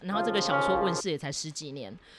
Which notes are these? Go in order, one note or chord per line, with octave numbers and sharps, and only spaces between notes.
D#2 C#3 F3 A#3 F4
C#4